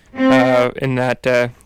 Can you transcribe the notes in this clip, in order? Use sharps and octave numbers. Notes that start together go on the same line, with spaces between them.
C4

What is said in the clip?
uh, in that uh,